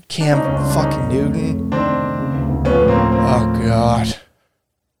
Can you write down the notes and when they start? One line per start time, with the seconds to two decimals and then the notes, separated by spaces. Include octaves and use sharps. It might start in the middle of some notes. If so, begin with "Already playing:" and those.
0.21 D4
0.32 C#3 C#4 D#4
0.45 C#2 C#4
0.55 C4 D4
0.63 G3
0.70 D4
0.78 D3 C#4 D#4
0.94 F2
1.09 A3
1.26 C3
1.41 F2
1.56 A3
1.72 D#3 C4 D4
1.87 C3
2.03 C3
2.18 C#3
2.34 D2
2.49 D2
2.65 F3 B3 C#4
2.81 A2
2.88 A#3 C4
2.96 C#4
3.12 A#3 C4